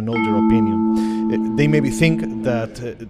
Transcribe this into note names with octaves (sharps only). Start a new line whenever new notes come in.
A3 E4